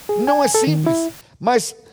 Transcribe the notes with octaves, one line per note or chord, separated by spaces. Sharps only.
G#4
G#5
A4
D#3
E4